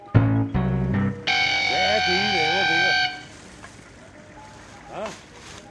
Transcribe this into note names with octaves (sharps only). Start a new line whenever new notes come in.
A1 A2 C#4
C2 F#3
G2 C3
F#5 G5